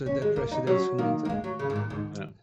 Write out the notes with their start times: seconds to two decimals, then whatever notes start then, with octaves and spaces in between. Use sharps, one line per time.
0.06 D#3 C#4
0.22 G#3
0.36 D#3 A#3
0.52 D#4
0.67 F#3 C#4
0.98 D#3 A#3
1.25 A#3
1.29 D#3 G#3
1.44 F#3
1.59 C#3
1.70 G#2
1.76 A#2
1.90 G#2 D#3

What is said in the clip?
eh, dead presidents genoemd, hè. Ja.